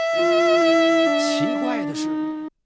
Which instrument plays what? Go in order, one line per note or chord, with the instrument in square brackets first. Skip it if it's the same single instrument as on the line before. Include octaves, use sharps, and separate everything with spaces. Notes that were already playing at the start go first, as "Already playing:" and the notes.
Already playing: [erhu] E5
[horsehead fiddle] F4
E4
D4
D#4